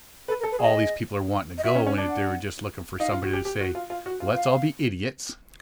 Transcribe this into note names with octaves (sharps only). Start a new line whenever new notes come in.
A4 B4
A#4
A4
B4
G#4 D#5
D#5
F#4 E5
C#4
C#4
D4
F#5
D#4 F5
F4
F#4
G4
G4
F#4
F4
F4
F#4
F4
F5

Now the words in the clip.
all these people are wanting to go, and they were just looking for somebody to say, "Let's all be idiots.